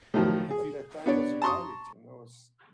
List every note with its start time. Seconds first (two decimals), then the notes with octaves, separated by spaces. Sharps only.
0.14 A2 D#3 F3 F#3
0.50 G#4
1.06 B3 D4 C#5 D5
1.42 A5 A#5 C6 C#6 D#6